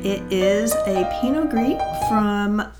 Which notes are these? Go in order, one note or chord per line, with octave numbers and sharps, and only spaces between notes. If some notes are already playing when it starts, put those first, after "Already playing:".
Already playing: G#2 F3 B3
D5
D#5
G5
F5
G5
G5
G#5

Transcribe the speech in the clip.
It is a Pinot Gris from